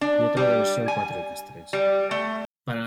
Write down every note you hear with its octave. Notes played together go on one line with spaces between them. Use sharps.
D4
G3
G#5
G3
A3